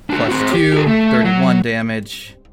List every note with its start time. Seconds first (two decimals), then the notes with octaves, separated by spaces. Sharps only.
0.10 D4 F#4
0.29 C4 F#4
0.53 G4
0.74 G4 A4
0.87 A3 A4
1.24 F#3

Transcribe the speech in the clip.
plus 2, 31 damage,